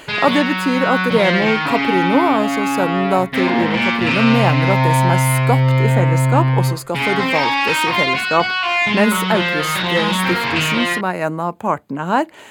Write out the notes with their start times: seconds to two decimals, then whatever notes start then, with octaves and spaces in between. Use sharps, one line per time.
0.08 G#3
0.27 F#3
1.10 F#3
1.17 F3
1.41 D#3
1.65 C#3
3.33 C3
3.48 A#2
3.61 G#2
3.74 A#2
4.00 A#2
4.07 C3
6.95 C#3
7.18 C4
7.34 D#4
7.43 C#4
7.67 D#4
7.87 F#4
7.91 F4
8.15 F#4
8.40 F#4
8.63 F4
8.87 G#3
9.12 F#3
9.35 F3
9.60 D#3
9.75 F#3
9.83 F3
9.96 G#3
10.08 F#3
10.23 C4
10.31 A#3
10.43 C#3
10.56 D#3
10.74 F3